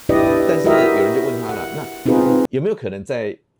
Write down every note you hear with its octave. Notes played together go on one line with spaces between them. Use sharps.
D4 E4 G4 B4 D5 D#5
E4 F#4 G4 A#4 D#5 E5
F#5
C4 D#4 F4 G#4 B4